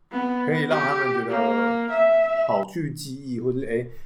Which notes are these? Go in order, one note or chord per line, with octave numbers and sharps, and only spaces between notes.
B3
G4
A#3
E5